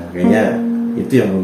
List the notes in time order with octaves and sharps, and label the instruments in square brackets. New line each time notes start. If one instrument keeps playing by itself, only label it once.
[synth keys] A#3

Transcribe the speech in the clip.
kayaknya itu yang mau